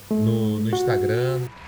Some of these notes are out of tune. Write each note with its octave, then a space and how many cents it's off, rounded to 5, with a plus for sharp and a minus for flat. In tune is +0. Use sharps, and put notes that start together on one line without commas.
A3 -35
F#4 -15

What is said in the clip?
no, no Instagram.